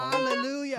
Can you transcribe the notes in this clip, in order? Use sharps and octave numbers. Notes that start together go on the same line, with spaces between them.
C5
C#5